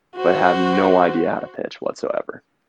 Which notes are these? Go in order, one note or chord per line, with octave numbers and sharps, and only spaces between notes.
F#4 C5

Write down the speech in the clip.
but have no idea how to pitch whatsoever.